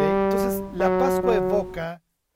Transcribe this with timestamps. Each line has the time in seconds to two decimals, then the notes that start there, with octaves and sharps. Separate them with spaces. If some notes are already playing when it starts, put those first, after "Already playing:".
Already playing: G3
0.80 F#3
1.23 F#3